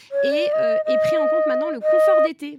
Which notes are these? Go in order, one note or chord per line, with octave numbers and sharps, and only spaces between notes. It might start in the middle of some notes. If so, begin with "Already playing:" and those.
C#5
D5
D#5
D#5
D#5